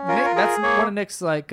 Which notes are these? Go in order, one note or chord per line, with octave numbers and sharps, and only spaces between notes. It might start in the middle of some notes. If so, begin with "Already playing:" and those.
Already playing: C#4
F4 A#4
C#5
A#4
G#4 A#4
A#3 C#5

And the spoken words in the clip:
Nick, that's one of Nick's like.